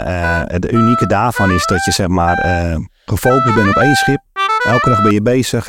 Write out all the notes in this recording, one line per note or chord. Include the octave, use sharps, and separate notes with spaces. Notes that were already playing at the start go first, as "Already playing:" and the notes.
B4
E5
B4
D5
E5
G5
G5
G5
E5
A4
B4
D5
E5
G5
G4
A4
B4
D5
E5